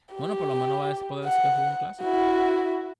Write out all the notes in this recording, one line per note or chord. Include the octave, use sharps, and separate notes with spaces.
G4
F#5
E4 F#4